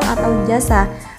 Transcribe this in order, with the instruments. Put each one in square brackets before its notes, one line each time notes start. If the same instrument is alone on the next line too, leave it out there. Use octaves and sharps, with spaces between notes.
[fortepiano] B1 A#3 F4 D#5 D6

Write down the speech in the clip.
atau jasa.